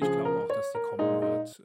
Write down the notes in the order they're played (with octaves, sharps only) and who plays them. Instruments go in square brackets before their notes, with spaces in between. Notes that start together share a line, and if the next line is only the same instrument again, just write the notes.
[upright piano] C#2 C#3 F3 G#4
A#4
C#5
A#4
A#2 G#3 D#4
D#4